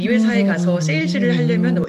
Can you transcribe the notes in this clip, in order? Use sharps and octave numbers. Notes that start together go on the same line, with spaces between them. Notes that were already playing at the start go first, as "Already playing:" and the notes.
A#3
A3
G3
F3
D#3
F3
G3
F3
D#3
F3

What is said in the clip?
이 회사에 가서 세일즈를 하려면 뭐